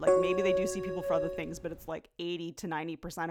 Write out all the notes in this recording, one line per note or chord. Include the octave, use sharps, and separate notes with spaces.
F#4 C#5